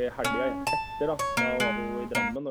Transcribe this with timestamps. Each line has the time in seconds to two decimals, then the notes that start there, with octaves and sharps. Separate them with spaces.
0.25 C#4
0.67 A5
1.19 C#5
1.37 A#3
1.60 G#3
2.15 A#3